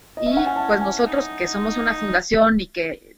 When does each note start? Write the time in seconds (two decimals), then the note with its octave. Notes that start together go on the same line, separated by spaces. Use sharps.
0.17 D#5
0.26 C#4 E5
0.37 F#5
0.46 G#5
0.56 A5
0.81 G#5
1.05 D#4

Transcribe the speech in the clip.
y pues nosotros que somos una fundación y que